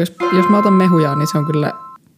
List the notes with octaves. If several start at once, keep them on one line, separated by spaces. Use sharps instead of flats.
F4 C5 C6 E6 C7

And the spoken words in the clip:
Jos, jos mä otan mehujaa, niin se on kyllä,